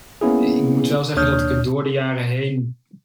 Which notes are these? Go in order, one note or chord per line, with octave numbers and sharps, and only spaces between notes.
A#3 B3 C#4 E4 G#4
D#2 D4 C#5 D#6 F6 G6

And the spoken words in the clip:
Ik moet wel zeggen dat ik het door de jaren heen